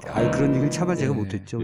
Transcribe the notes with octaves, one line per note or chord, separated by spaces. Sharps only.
C#2 A#2 E3 D#4 F4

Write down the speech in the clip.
아이, 아이, 그런 얘기를 차마 제가 예. 못했죠.